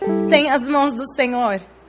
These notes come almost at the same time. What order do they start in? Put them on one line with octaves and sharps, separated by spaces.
G4 A4 G3 E4